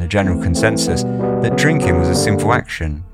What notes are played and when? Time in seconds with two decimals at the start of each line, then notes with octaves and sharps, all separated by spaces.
0.23 E3 A3 C4
0.55 E3 A3 C4
0.87 B2 G3 B3
1.19 B2 G3 B3
1.51 C#3 F#3 B3
1.83 C#3 F#3 B3
2.14 G2 D3 G3 A#3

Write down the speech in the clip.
the general consensus that drinking was a sinful action